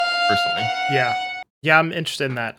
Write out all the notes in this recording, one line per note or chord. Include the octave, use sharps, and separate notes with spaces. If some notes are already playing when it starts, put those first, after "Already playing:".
Already playing: F5
F#5